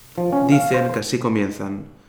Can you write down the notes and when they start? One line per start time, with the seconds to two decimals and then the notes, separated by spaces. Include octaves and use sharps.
0.18 F3
0.33 C#4
0.52 F5
0.74 C5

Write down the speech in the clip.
Dicen que así comienzan